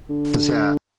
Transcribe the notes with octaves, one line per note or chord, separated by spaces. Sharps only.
D3